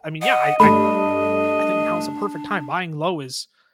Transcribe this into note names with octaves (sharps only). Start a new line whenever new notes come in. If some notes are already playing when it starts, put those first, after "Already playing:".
D#5 F#5
G2 A3 D4 B5